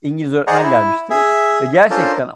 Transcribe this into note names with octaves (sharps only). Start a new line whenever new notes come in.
G#4 C5 D5 D#5 F#5 A#5
E4
G#4 E5
C#4 D4 F4 A4 A#4 C5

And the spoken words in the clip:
İngiliz öğretmen gelmişti ve gerçekten